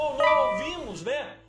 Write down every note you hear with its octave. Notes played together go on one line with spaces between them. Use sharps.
D#5 B5 D6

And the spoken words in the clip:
não ouvimos, né?